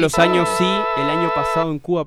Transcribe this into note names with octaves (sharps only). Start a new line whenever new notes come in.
A4 B4 E5